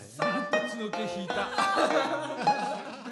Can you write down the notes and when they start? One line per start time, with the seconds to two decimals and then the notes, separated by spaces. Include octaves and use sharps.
0.22 D5
0.53 D#5
0.93 F3
1.30 B3
1.58 G4
1.90 D#3
2.47 G#5